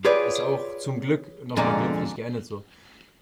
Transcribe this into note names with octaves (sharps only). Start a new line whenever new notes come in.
F4 G4 G#4 B4 C#5 D5
F2 A#2 D3 G#3 G#5 A#5